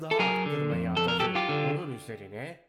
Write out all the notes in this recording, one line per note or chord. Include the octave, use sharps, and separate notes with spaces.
A4
F#3 G#4 A#4
D3
F2
F2 A4
A#4
G4 A4
F#3
F4 G4
D3